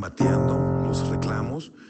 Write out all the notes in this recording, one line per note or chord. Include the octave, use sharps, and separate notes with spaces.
F1